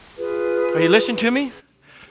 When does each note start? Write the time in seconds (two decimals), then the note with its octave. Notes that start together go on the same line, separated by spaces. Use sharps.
0.16 F4 G#4 B4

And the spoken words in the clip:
Are you listening to me?